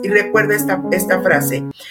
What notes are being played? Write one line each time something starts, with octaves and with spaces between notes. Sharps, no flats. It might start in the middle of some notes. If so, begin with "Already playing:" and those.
Already playing: B3
G#4
D3
C#4
G#3
B3
C#3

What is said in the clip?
Y recuerda esta, esta frase.